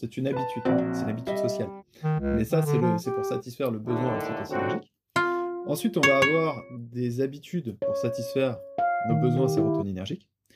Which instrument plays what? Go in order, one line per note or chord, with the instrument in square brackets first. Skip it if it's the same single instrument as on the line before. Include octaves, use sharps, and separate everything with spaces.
[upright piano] B4 A5
[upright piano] A#1 F#4 [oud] B2 E3 D5 [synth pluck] C4
[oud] F#3
[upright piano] G3 [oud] D#5 E5
[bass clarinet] D#3
C#2
D#3
D3
F3
G4
[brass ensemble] D#2 A2 D3
G#2 D3 F3 F#3 C4 F#4
[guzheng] F4
C#5
C#5
[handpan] C#5
F5
D#3
G4
E4